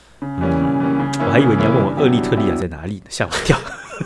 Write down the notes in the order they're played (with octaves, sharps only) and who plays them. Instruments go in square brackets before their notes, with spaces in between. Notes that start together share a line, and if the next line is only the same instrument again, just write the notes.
[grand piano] C#3
E3 G3 A#3 C#4
C#3
E3 G3 A#3 C#4
C#3
E3 A#3 C#4 E4
C#3
E3 A#3 C#4 E4
G2
F#3 B3 E4 G4
G2
F#3 B3 E4 G4